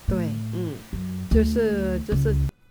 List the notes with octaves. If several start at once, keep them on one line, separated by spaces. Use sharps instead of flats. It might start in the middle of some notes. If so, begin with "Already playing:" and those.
A2
F#2
D2
C#2